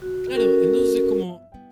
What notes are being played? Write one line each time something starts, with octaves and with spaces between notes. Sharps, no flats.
F#4
C#4 F#4 A4 A#4